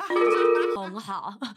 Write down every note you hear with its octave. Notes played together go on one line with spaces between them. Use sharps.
F4
G#4
A#4
A4
A#4